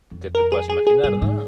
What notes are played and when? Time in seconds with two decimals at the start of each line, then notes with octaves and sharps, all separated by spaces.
0.11 F2
0.35 A#4
0.52 G#4
0.70 G#4
0.87 G#4
1.03 G2 G#4
1.22 G#2